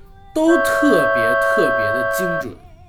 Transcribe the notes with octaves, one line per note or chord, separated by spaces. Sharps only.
C#5 E5 G6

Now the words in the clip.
都特别特别的精准，